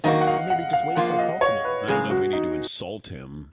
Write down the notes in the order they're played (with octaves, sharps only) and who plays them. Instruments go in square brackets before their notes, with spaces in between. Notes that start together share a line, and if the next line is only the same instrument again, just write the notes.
[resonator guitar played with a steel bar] D#3 F#3 A#3 D#4 F#4 [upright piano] D#5
[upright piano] F#5
F5
F#5
F5
[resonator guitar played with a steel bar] F3 A#3 F4 [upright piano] F#5
[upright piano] D#5
C#5
B4
[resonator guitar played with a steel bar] F#2 C#3 G#3 [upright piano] G#4
[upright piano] F#4
D#4